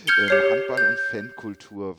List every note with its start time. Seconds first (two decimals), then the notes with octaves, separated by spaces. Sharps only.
0.07 F6 G6 G#6 C#7 F7 G7
0.28 G4 C#5 C7
0.77 G6